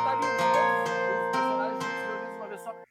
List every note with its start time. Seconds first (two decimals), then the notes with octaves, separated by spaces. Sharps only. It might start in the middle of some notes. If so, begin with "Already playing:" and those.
Already playing: A#2 F3 A#3 F4 A#4
0.22 C5
0.38 F3 A#3
0.54 C#5
0.85 F3 C5
1.33 C4 A#4
1.80 F3 C5